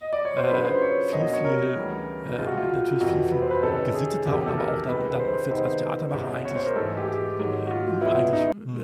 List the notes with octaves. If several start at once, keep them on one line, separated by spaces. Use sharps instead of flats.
D#5
D5
C#5
C5
C#3 F#3 A#3 D4 F4 B4
C5
C#5
B2 F#3 A#3 D4 D#5
D#5
C#5
A#4
D2 C#3 E3 G3
C2 C3 F3 G#3 F4
F#4
F4
F2 C3 E3 F#4
B4
C5
B4
C3 D#3 G#3 C#4 A4
G#4
E2 C3 D#3 F#3 A#3 G4
G4
A4
A#4
C#2 C3 D#3 G#3 B4
C5
C3 D#3 G#3 B3 D#4 C5
C2 B2 G#3 C#4 E4
C#5
C5
A#4
G#2 E3 A3 A4
G#4
G4
G4
G#2 D#3 F#3
F#4
F4
C#2 B2 F#3 B3 E4
D#4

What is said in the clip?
äh, viel, viel, äh, natürlich viel, viel gesitteter und aber auch dann, dann wird als Theatermacher eigentlich eigentlich, hm.